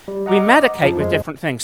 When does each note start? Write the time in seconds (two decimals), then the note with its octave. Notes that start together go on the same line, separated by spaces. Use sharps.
0.08 G3
0.26 D#5 F#5 A#5 D6
0.84 F2 F3
1.00 F#2 G#3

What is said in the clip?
we medicate with different things.